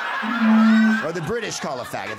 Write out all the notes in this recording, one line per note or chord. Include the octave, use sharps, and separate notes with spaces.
A3
C4
A#3
A3